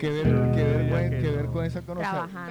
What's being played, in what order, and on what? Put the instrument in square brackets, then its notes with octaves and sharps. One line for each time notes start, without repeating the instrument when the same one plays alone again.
[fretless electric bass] D#2 B2 G#3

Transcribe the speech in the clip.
Qué, ver- Yo- qué yo vergüen- diría que qué no. vergüenza conocer. Trabajando.